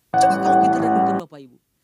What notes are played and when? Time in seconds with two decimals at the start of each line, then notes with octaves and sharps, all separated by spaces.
0.13 A1 F#5
0.30 G3
0.46 A2
0.62 A1
0.80 A1
0.96 G3